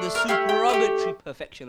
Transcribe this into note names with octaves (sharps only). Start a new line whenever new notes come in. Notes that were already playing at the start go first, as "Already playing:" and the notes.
Already playing: A3 D4
A#4
A3 E4 G4 F5
G5
A3 E4 G4